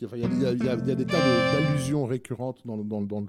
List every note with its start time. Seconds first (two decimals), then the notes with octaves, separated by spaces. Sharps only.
0.23 E1 F#3 G#3
0.60 F1 A3
1.09 C4 D5